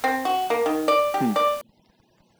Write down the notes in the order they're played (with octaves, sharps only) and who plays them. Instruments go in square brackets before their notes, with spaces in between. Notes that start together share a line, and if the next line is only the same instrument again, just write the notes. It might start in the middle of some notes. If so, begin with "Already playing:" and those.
[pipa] C4
F#4
A#3
D#3
D5
G4
D5